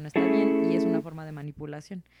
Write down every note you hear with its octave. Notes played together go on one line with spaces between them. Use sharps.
A3 C#4 E4 G#4 A4